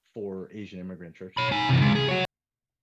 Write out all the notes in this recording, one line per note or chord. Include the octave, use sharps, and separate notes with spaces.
C#5 B5
D#4 G#5
C3 E3
C#3 G#3
G#4
F#4 C#5